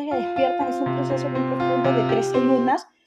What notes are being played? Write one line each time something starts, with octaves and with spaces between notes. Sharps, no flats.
F4
F4
C4
C3
C4
C4
F4
C3
G4
C4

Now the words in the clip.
que despiertan es un proceso bien profundo de 13 lunas